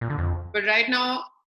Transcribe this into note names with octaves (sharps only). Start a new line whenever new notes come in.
A#2
D3
F2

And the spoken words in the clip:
But right now,